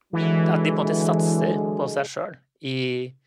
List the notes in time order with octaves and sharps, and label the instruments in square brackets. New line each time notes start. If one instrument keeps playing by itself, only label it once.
[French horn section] D3 F#3 G#3 [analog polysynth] E3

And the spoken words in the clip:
At de på en måte satser på seg sjøl i,